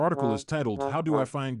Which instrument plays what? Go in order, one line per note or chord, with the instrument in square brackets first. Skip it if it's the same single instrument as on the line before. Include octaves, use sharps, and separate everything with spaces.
[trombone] C#3
C#3
A2